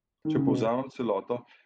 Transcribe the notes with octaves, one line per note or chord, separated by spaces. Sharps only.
D#3
C#3
B2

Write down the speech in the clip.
Če povzamem celoto,